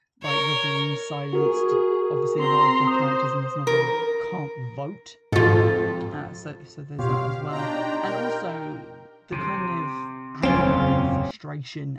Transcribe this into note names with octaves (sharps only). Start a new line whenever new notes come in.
A#4 C#5
F#4 G#4 A#4
C4 A#5 C6
C5 D#6
A#4
F2 G#2 F4 A4
B2 F4 G4 C#5 F5
D4 D#4 G5 A#5
A#4 G5
C3
F#1 E2 A#2 C4 C#4 F4